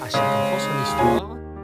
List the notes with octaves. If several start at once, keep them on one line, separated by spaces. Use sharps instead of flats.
C#3 G#3 C#4
A#2 G#3 C#4 G#5